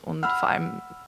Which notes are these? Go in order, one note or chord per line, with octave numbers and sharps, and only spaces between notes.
F#5 B5 E6 F6